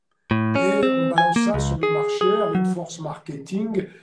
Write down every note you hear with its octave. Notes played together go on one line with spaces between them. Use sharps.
A2
C#4
C4
G#5
A#3
C#2
G#4
G#4
F#3